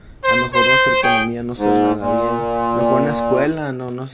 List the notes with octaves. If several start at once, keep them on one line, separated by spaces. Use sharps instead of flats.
C5
C5
G#4 C#5 G5
G#2
A#2